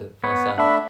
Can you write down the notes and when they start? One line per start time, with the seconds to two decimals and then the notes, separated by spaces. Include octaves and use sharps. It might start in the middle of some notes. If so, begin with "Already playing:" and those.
0.24 B3 B4 C#5
0.58 A3 D4 E5 F#5 B5